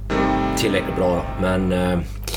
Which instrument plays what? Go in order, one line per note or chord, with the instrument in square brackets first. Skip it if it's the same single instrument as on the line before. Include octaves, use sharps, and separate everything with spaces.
[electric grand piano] C3 D#3 G3 A3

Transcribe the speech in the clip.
tillräckligt bra. Då. Men eh,